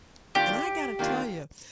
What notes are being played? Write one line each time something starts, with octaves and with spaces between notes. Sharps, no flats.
D#3 A#3 D4 F4 G4
D#3 A#3 D4 F4